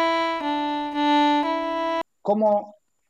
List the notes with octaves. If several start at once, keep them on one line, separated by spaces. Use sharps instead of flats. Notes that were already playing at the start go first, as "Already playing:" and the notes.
Already playing: E4
D4
D4
E4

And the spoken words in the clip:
¿Cómo